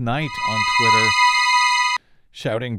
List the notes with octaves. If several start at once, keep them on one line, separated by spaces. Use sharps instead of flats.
B5 D#6 C7